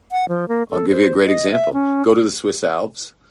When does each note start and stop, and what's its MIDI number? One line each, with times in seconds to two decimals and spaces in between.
0.12 0.25 78
0.29 0.48 53
0.48 0.63 58
0.71 0.89 69
0.90 1.14 72
1.26 1.50 75
1.52 1.69 76
1.74 2.03 61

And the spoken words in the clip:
I'll give you a great example. Go to the Swiss Alps.